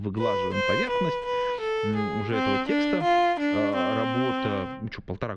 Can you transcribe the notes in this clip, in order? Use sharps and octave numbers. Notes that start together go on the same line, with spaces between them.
B4
C5
B4
B4
A4
G#4
C4
D4
F4
D4
C4